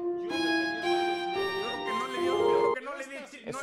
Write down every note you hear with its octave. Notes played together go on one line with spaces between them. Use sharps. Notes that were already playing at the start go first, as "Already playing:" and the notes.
Already playing: F4
E4 G#5
F4 G5
G4 A#5
C6
F4
G4
G#4
A#4